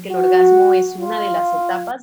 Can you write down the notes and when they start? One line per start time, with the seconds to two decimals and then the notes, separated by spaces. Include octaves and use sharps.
0.11 F#4
1.00 F4